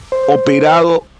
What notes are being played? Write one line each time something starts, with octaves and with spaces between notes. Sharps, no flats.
C5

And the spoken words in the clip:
operado